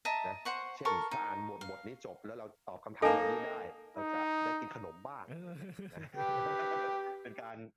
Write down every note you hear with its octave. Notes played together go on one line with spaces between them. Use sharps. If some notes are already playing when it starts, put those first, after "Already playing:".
D#5 E5 A5 A#5
C5 F#5 C#6
A4 A#4 C#6
D#4
F5
A#3 D#4 A4 G#5 A5
D#4
G4 B4 G5